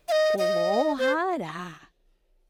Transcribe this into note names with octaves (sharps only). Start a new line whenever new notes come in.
F5
D#5
D#5
C5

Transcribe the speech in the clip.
o honrará